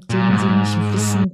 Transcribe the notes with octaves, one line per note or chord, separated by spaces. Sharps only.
A#2
G#2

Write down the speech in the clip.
denen sie nicht wissen,